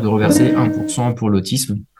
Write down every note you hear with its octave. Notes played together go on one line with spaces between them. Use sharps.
E3
D4
D#4